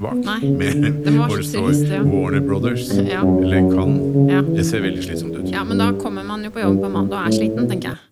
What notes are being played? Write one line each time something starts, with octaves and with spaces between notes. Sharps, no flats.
B3
C#3
D3
D3
D3
C#3
C#3
B2
G2
F#2
F#2
C#3
C#3
E3
F#2
E2
F#2
G2
G2
G2
A2
B2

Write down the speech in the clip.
bak. Nei. Med, Det må være så trist, ja. Warner Brothers Ja. eller Cannes. Ja. Det ser veldig slitsomt ut. Ja, men da kommer man jo på jobb på mandag og er sliten, tenker jeg.